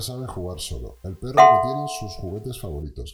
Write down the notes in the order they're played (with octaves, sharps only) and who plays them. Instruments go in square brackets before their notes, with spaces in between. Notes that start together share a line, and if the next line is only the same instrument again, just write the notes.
[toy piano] A4 E5 F#5 C6